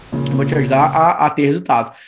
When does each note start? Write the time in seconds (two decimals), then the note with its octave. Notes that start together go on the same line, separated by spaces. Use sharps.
0.12 A#2 C#3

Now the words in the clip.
eu vou te ajudar a, a, ter resultado.